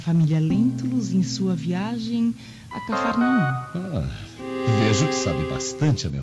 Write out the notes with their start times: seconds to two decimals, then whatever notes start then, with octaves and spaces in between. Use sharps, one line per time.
0.50 B2 A3 C4
2.71 B5
2.92 C4 A4 C5 C#5 D#5 F5
3.21 F#4 D#5 F#5
4.41 C4 G4 G#4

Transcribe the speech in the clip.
família Lentulus em sua viagem a Cafarnaum. Ah, vejo que sabe bastante a meu